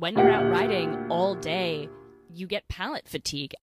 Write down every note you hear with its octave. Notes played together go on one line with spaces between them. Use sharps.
D2 A#2 G4 F#5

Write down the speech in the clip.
When you're out riding all day, you get palate fatigue.